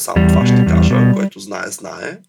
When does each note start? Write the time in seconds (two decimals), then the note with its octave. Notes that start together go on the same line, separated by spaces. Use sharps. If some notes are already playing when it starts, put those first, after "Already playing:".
0.16 E2 G3
0.41 B2
0.66 E2
0.90 B2